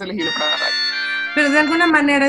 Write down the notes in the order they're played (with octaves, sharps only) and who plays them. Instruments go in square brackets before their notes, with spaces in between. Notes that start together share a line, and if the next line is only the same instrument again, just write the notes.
[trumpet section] A3 D4 F4 A#5
A5
G5
F5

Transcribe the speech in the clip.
elegible para DACA. Pero de alguna manera